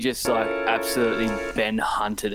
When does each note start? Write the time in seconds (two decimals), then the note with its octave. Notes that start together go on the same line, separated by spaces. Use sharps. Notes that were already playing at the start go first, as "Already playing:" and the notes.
0.25 C#4 E4 F4 A4 A#4 C#5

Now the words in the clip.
just like absolutely Ben hunted